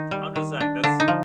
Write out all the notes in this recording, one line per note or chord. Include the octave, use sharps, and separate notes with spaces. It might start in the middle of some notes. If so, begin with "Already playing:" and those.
Already playing: D#3 D#4
G3
D#3
D4
D3 D4
D#4
F3